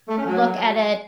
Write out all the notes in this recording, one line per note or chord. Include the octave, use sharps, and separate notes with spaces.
A3
C#4
F#3